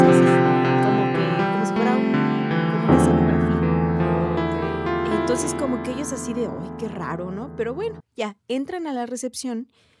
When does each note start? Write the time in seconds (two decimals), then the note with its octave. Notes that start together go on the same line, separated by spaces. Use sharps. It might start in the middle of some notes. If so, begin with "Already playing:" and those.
Already playing: D3 F3 C4 G4
0.08 C3
0.27 C3
0.45 D3
0.65 C3
0.89 D3
1.14 E3
1.39 G3
1.76 A3
2.14 D3
2.51 E3
2.88 E2 D3 F3 A3 C4
3.63 E3
4.00 F3
4.37 E4
4.62 G4
4.86 F4
5.11 E4